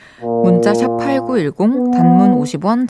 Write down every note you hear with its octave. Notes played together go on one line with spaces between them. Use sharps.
A#2
B3